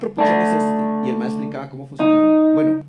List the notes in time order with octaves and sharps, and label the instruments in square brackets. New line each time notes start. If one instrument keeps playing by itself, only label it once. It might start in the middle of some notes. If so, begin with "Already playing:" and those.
[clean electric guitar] A3 D4
D#4